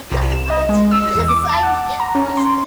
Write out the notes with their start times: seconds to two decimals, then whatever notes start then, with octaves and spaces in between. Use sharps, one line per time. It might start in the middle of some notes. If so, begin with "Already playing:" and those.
0.12 C2
0.32 E7
0.50 D#5
0.69 G#3
0.91 E6
1.15 E2
1.28 D6
1.49 A5
1.63 F#5
2.00 A#5
2.15 C#4
2.37 C6